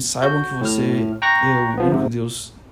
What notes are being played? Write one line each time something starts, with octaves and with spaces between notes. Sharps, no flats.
F#4 G6
A2 F6
G5 A#5 C#6 F#6 A#6
F3 B3
G#2 C3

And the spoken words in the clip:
saibam que você é o único Deus